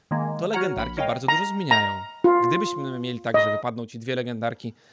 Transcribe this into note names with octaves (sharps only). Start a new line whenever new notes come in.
D#3 G#3 A#3
F#4 C#5 F#5 A#5 F6
A#1 B5
A#4 C#5 D#5 F5 G5
A#5
A#5
F4
D#5